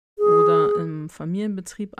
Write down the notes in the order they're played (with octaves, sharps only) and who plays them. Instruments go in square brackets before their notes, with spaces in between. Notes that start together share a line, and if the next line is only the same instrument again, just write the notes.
[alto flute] G#4